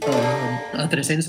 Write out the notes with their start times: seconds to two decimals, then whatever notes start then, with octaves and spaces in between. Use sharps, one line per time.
0.02 A3
0.07 F4
0.12 D4
0.17 G3
0.23 A#3